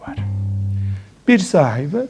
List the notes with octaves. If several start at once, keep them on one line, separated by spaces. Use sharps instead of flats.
C#4
G2 C4